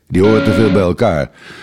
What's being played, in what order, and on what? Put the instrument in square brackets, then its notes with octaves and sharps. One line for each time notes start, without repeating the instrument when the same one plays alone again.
[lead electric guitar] E2 C#4